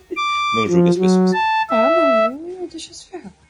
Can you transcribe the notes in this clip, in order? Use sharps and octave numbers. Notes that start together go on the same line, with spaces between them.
D6
F3
F#3
A5
E5